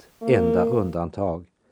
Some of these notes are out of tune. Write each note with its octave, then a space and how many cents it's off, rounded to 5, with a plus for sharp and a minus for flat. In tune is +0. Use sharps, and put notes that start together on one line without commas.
A#3 -25